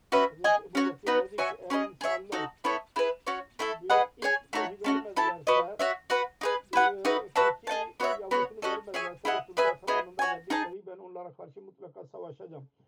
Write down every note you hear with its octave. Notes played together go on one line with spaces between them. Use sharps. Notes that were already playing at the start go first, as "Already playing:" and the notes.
C#4 F#4 B4 E5
G#4 D#5 G#5
C#4 F#4 C#5
B3 D#4 F#4 B4
F#4 C#5 E5 G#5
C#4 G#4 B4 D#5
G#4 C#5 E5
D#4 F#4 A4
B3 E4 A4 C#5
E4 G#4 B4
C#4 F#4 C#5
A3 E4 A4
G#4 B4 D#5 F#5
G#4 C#5 G#5
A3 D#4 F#4 C#5
A3 C#4 F#4
E4 A4 E5 A5
F#4 B4 D#5
F#4 C#5 E5
F#4 B4 F#5
D#4 G#4 B4
E4 B4 F#5
D#4 F#4 B4 E5
F#4 B4 E5 A5
G#4 D#5 F#5 A5
B3 F#4 C#5 E5
B3 F#4 C#5
C#4 F#4 A4 D#5
G#4 C#5 E5 G#5
E4 G#4 D#5 F#5
G#4 B4 E5 G#5
B3 E4 G#4 D#5
F#4 C#5 G#5
D#4 G#4 D#5 A5